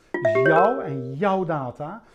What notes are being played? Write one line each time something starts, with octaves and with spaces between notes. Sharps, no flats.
F4
E5
G4
C#5
A#4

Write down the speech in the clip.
dus jou en jouw data.